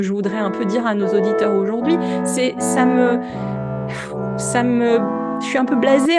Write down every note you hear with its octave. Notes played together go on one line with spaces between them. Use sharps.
B2 A3 E4 A4
B2 A3 E4 A4
A2 F#3 B3
A2 F#3 B3
D2 C3 G3
D2 C3 G3
E3 A3 C4
E3 A3 C4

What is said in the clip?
je voudrais un peu dire à nos auditeurs aujourd'hui, c'est ça me ça me, je suis un peu blasée